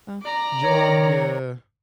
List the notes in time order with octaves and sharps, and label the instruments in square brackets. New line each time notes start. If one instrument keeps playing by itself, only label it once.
[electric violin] D5 A#5
[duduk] D#3 [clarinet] C#5